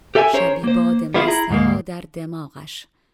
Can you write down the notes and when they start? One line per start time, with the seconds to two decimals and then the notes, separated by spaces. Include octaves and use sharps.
0.15 G4 A4 E5 G5 G#5
0.33 C#4 G#4 A#4 C5 C#5
0.64 A#3 C5
1.14 G3 B3 E4 F4 G#4
1.28 E4 G#4 A#5
1.49 D2 G#2 G#3 A#3